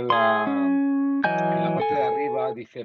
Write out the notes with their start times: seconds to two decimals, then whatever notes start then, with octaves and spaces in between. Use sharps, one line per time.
0.10 G#4 C6
0.47 C#4
1.24 E3 F#3 D#5 G#5 G6
1.80 A4 G#5